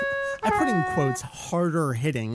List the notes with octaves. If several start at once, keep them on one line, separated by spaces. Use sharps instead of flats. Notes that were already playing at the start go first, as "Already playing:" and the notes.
Already playing: C#5
A4
G#4
F#4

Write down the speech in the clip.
I put in quotes, harder hitting.